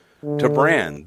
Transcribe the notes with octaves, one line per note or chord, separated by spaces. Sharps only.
D3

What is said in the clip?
to brand.